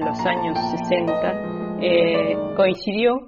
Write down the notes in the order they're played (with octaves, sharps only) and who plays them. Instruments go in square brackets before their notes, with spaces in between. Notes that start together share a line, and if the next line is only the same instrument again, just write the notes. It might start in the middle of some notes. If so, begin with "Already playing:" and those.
[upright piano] A#1 A5
F3 A#5
F3 A5
A#1 G5
A#1
A2
B3 D#5
G#3
F3
G#3
A2
G#3
F#1 D5
D#3
D#3